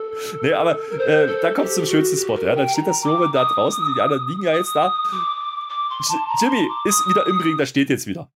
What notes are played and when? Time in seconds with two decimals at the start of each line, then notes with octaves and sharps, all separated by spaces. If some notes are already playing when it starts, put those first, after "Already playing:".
Already playing: A4
0.89 A#4
0.98 C5
1.27 A4
1.58 G4
1.78 G4
1.87 F#4
2.17 G4
2.36 A#4
2.55 G5
2.75 A#5
3.04 D6
3.35 D#6
4.53 D#6
5.11 D6
5.69 D6
5.90 C6
6.09 A5
6.28 A#5
6.48 C6
6.68 D6
6.87 D#6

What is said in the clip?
Nee, aber äh, dann kommt es zum schönsten Spot. Ja? Dann steht das Roman da draußen, die anderen liegen ja jetzt da. Jimmy ist wieder im Ring, da steht jetzt wieder.